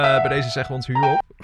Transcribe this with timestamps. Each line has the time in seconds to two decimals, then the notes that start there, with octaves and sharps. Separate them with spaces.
0.04 E5
0.15 F#5
0.95 A#5
1.03 G5